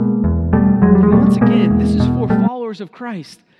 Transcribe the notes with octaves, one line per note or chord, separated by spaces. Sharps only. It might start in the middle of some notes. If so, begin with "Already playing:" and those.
Already playing: B2 G#3 A#3
E2
B2 G3 A3
E2 F#3 G#3
G3
G#3
B2 G3 A3
B2 G#3 A#3
E2
B2
B2 G3 A3